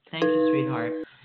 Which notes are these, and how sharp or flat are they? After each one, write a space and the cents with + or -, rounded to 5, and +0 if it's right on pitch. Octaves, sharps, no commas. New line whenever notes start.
D#4 +15 B4 -20